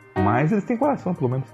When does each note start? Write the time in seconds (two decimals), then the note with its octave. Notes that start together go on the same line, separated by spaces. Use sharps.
0.16 D#4 F#4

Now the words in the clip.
Mas eles têm coração, pelo menos.